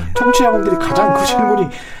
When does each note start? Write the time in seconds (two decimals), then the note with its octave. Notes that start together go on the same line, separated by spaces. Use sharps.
0.16 B4
0.53 E4
0.90 C#4
1.28 B3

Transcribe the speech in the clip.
청취자분들이 가장 그 질문이